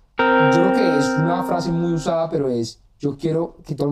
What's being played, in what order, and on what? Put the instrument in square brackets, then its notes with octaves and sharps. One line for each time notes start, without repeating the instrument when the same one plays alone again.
[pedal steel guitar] C4 A#4